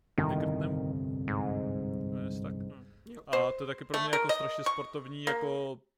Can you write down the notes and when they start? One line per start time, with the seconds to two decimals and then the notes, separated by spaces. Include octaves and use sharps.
0.18 G1 C2 F2 D#3
1.28 G#2
3.33 C5
3.94 A3
4.13 A#4
4.29 D#5
4.66 C#6
5.27 A#3